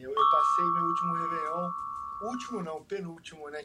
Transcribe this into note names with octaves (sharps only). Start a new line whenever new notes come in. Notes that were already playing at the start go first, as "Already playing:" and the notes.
C#6 D6 E6